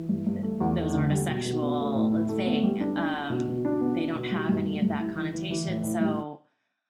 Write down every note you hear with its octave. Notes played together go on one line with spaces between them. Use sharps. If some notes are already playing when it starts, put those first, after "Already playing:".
Already playing: E3
G2
G2
A3
E2
A3
D3
G3
B2
B2
B3
A3
A2
E4
A3
B3
G3
D4
D4
D4
B2
B2
D4
B3
D4
B2
G3
G2
A3
G2
E4
E3
E3
E3
A2
A2
G3